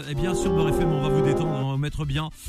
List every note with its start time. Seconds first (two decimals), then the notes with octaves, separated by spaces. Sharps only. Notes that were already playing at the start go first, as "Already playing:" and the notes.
0.10 A#2
0.24 G3
0.39 G3 C#4
0.54 A#2
0.68 G3 C4
0.83 G3
0.98 G3
1.13 A#2
1.28 G#3
1.42 G#3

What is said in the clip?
Et eh bien sur Beurre FM, on va vous détendre, on va vous mettre bien